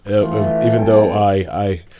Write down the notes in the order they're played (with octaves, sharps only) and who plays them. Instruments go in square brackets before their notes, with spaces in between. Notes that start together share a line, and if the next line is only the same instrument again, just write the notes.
[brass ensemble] E3 A3 F4
B1 E2 E3 A4 G5 G#5